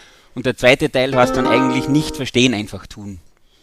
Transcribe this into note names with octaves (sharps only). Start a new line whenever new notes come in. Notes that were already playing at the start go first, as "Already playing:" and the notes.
A4
C4
G4
D#4
A#4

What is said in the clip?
Und der zweite Teil heißt dann eigentlich nicht verstehen, einfach tun.